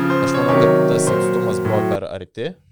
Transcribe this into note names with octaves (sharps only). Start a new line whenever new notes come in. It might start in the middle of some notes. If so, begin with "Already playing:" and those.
Already playing: C#3 F3
C5
C#5
C3 D#3 F#3 C#5
A#2 F#3 C5
A2 F#3